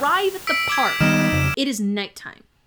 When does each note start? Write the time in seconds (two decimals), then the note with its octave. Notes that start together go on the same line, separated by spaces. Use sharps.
0.47 E6 B6 D7
0.69 D6 G#6
1.00 D#3 G3 B3 D#4 F6 D7 E7
1.32 F2 C#3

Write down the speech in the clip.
arrive at the park, it is nighttime.